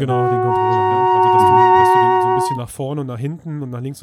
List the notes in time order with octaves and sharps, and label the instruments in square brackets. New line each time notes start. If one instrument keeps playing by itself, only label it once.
[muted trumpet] F#4
[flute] A#5